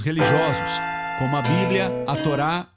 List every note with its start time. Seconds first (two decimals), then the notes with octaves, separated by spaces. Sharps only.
0.19 A1 E3 G4 F5 A5
1.44 B2 A3
2.14 C#3 D#4